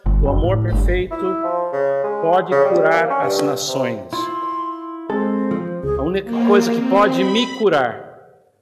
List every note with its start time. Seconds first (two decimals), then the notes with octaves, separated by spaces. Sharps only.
0.06 G1
0.25 F#1
0.44 A2
0.72 G1
1.11 E4
1.44 F3
1.72 C#3
2.04 G#3
2.51 C#3
2.65 G3
2.93 A#3
3.10 C#4
3.22 G2
3.68 C3
4.13 E4 F4 C6
5.10 G#3 C4 A4
5.51 F3
5.84 C#2 G#4
6.24 A#3
6.75 C4
7.15 B5